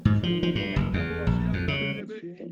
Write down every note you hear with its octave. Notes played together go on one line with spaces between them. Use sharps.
G#2
F3
F3
G2
F#1
E2
A#1
F2
C#3